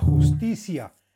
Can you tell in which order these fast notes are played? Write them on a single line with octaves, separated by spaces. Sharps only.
E2 A#2 D3